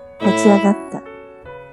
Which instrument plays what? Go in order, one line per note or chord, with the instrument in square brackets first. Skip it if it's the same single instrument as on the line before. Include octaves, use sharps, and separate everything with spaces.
[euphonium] A2 [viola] E4